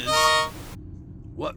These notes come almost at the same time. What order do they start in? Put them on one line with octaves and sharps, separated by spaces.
D#5 A#4 C#6